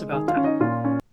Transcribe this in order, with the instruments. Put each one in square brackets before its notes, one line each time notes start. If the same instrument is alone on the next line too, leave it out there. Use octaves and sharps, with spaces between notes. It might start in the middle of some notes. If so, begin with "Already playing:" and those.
Already playing: [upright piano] G#3
D#3 G#4 G#5
F4 F5
C#4
D#4 D#5
A#2 F4
C#4